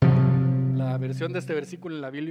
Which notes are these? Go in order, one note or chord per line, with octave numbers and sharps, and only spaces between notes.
C3 F3 F#3